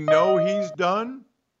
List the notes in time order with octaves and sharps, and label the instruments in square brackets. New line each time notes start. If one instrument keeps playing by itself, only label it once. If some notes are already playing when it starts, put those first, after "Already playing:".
[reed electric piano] D#5